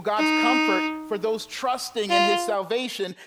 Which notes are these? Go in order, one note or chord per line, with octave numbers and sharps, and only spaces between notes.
D#4
F4